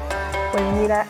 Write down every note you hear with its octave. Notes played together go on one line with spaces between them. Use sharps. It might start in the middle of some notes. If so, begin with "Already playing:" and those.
Already playing: D3
G3
G3
D3